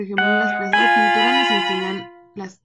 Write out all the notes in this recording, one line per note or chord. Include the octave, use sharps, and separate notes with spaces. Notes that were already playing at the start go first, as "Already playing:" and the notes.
G#3 F#5
F4 G#5 B5